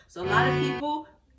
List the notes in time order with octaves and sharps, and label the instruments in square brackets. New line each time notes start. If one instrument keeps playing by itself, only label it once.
[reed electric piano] F#2 D3 [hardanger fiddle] A3 B3 [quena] F#4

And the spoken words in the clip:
So a lot of people